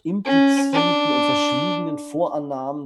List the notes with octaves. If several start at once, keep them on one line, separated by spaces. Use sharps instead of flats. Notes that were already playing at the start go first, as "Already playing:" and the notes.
C#4
D4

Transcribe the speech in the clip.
impliziten und verschwiegenen Vorannahmen